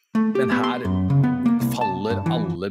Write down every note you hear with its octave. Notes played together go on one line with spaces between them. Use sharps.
A3
G4
B3
C6
F#2
C#3
B3
A#3
C2
A5
G2
E3